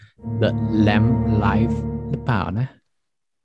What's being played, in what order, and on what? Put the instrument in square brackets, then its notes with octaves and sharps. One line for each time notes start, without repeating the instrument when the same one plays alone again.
[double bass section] D2 A2 A#3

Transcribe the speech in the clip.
The Lamb Life หรือเปล่านะ